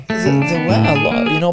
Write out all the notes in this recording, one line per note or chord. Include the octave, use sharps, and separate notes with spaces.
A3
C#3
D4
B3
A2
D4
G#4
A#3
G#4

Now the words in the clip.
were, there were a lot, you know.